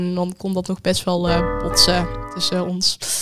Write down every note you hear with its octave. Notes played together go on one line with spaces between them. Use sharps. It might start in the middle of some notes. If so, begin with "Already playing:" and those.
D#1 G#2 B3 D4 B4 E5
G#4 D5 B5